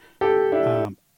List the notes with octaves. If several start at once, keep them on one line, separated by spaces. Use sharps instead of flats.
G4 A4
D4 E4